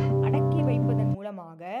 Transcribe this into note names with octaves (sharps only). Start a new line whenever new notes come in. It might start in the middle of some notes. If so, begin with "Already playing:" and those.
Already playing: G2 C3
G3
G2
D4
G2